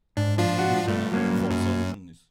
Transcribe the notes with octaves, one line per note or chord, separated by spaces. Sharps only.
G#2 D4
F3 D4 F4
F#4
G2 A3
F#3 A#3 C#4
F#2